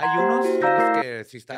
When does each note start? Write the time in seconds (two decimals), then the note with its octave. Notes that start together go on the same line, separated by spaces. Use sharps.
0.02 F#5 A#5 C6 G#6
0.18 A#3 G4 C5
0.44 E4 F#4 C5
0.62 D5 F5 A#5 E6 G6 A#6
0.78 A3 E4 A#4 E6 C7